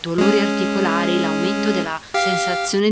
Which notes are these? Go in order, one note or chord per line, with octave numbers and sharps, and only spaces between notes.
G#3 C#4
G4 F5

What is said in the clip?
dolori articolari, l'aumento della sensazione